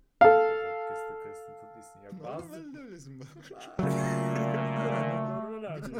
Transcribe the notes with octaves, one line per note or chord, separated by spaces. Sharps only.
A4 F5
A#2 C#3 F#3 A3